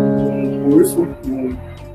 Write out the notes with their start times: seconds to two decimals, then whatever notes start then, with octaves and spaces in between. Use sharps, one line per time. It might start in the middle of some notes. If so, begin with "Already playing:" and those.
Already playing: C#3 G#3 C#4 G#4